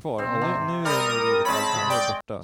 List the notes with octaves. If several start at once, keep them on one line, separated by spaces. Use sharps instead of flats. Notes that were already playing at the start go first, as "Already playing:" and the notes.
C4 C5
C3
G3 A#4 D#6
G#3 C4 C#5 A5 B5
D5 G5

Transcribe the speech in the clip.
kvar, men wow. nu, nu är det nog rivet allting, Ja. nu är det borta.